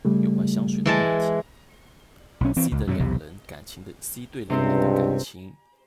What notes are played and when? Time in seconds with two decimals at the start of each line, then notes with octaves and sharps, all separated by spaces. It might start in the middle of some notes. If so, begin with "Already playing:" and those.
0.05 C#3 G3 A3
0.86 E3 G#3 A5
2.41 B1 C#4
2.56 E3 C4
2.72 C#2
2.87 F#2 B2 F#3
2.99 B1 E2 C3
4.50 C#2 G2 C3 C4